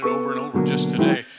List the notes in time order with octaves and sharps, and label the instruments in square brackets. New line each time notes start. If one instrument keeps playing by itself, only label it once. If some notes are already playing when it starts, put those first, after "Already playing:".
[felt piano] B3 A4 C#6
B2 D3 F#3 A#3
D#3 E3 F#3 G#3 C4 E4